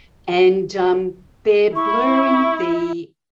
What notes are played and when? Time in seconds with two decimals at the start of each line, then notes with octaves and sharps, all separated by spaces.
1.75 E4 C#6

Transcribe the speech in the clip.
and they're blurring the